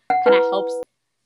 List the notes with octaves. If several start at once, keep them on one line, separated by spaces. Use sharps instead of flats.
F#5
E4 B4